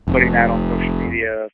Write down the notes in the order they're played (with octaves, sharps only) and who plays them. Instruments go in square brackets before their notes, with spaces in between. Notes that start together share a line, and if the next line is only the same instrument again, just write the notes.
[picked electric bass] F1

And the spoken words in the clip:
putting that on social media,